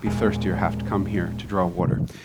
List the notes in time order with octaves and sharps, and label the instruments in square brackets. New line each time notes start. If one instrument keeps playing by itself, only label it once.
[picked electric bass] D#2 A#2 G#3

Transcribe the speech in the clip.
be thirsty or have to come here to draw water.